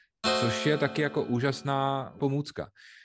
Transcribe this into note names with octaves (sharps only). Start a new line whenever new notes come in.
A3 F#4 C5 D#5